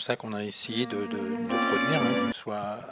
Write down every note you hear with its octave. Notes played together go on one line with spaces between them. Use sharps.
A#3
C4 C#4 F4 D5
G#2 A#3 B4